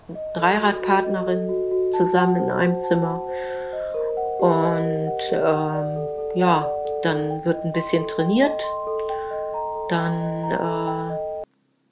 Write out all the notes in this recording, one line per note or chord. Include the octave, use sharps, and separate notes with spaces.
D#5
A4
F#4
F#4
D#5
A4
F#4
F#4
A5
F#5
C5
C5
A5
F#5
C5
C5
D#5
A#4
F#5
G4
D#5
A#4
F#5
G4
F#5
D5
A4
A4
F#5
D5
A4
A4
G5
D#5
C6
A4
G5
D#5
C6
A4
G5
D#5
A#5
A4
G5
D#5
A#5
A4
G5
D#5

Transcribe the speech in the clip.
äh, Dreiradpartnerin zusammen in einem Zimmer. Und ähm, ja, dann wird ein bisschen trainiert. Dann äh,